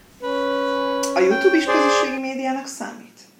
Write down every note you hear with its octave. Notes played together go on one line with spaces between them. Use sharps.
C#4 B4
G5
G#4 C5 D5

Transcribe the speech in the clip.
A YouTube is közösségi médiának számít?